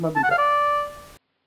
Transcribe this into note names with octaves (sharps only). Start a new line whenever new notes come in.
A5
F#5
F5
D5